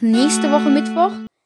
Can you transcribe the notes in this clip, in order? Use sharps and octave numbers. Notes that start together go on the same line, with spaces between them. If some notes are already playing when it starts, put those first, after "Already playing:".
A3 F#4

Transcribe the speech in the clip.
nächste Woche Mittwoch,